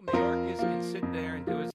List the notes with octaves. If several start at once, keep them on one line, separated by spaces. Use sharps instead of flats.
C5
F2 F4 A#4
F3 A#3
F2
F3 A#3